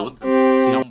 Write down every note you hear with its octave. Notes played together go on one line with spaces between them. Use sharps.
C4 G4